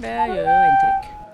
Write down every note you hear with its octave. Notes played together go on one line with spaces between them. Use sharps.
A5
F#4
D5
G5